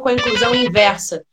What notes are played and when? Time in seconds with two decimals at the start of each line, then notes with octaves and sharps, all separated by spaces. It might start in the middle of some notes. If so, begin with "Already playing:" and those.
0.19 D5
0.28 C5
0.36 B4
0.44 C5
0.54 B4
0.77 C5